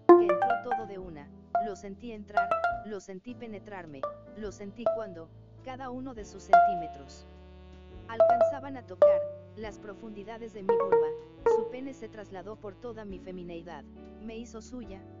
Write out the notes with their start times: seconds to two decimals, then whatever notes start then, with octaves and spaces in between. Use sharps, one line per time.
0.09 F4
0.29 D5
0.42 G5
0.50 F5
0.71 G5
1.55 F5
2.37 F5
2.51 E5
2.64 F5
4.03 D5
4.86 E5
6.53 F5
8.20 E5
8.30 F5
8.41 E5
9.02 D5
10.69 A#4
10.80 C#5
10.92 A#4
11.46 A#4
11.51 A4